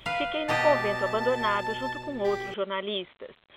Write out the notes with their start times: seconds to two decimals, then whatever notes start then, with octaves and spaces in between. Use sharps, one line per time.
0.06 B4 F5
0.49 B2 G4 D#5 A5
2.25 G4